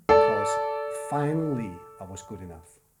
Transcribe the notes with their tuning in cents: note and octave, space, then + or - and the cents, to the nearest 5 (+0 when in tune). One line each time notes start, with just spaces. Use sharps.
A4 +0 D5 -20